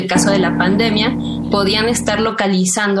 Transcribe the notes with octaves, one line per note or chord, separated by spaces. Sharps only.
F1 E3 A#3 D4